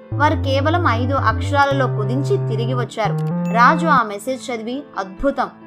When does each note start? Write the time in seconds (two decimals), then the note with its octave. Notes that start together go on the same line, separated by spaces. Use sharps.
0.12 A2
0.22 G2
0.34 F2
0.44 G2
1.18 G2
1.31 F2
1.44 G2
1.71 C3
3.05 D#3
3.31 F3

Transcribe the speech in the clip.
వారు కేవలం ఐదు అక్షరాలలో కుదించి తిరిగి వచ్చారు. రాజు ఆ మెసేజ్ చదివి అద్భుతం!